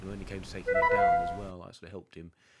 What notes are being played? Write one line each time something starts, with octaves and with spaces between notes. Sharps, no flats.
B4
E5
B5
B4
F5